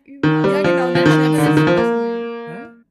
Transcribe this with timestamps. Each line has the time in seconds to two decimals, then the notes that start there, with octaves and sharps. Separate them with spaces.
0.23 D#3
0.44 G3
0.64 F3
0.95 F3
1.06 D#3
1.38 D3
1.46 D#3
1.57 D#3
1.67 F3
1.78 A#3